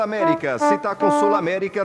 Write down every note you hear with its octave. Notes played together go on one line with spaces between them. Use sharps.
E4
D4
D4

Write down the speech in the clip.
América. Se tá com Sul América,